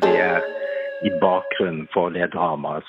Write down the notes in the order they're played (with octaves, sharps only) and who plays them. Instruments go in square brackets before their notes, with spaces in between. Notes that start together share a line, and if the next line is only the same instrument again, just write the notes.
[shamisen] D#4 G#4 A4 [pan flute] C#5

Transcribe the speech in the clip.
Vi er i bakgrunnen for det dramaet